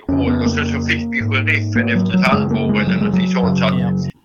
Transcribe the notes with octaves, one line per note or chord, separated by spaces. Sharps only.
F2 C#3 C#4
B3
A#3
G#2
A#3
F#3
F#3
F#3
F#2 C#3 G#3
A#3
G#3
F#3
G#3
F#3
F#2 C#3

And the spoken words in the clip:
roll. Och så, så fick vi sheriffen efter ett halvår eller någonting sånt. Så att, Ja.